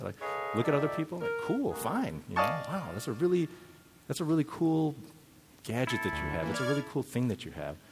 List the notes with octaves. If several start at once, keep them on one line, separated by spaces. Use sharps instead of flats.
G#4 A4 B4 C#5 D#5 F5
D#4 F4 G4 A4 D5 E5
A#4
G2 A3 F#4 G#4 A#4
D5 D#5 F5 G#5 A5 C#6
E4 A4
D2
E3 A#3
D5 F6 G#6